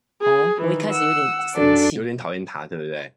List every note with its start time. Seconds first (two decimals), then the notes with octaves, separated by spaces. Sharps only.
0.22 G#4
0.61 D#3 E3
0.91 F#5 E6
1.55 F#2 D4 F#4 A4 D5